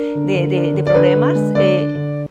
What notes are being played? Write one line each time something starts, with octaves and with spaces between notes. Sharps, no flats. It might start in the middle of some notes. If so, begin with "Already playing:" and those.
Already playing: D4 A#4
D3
D3
D4
D3
D5
D3 B4
D3
G#3
D3 D5
D4
D3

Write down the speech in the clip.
de, problemas, eh,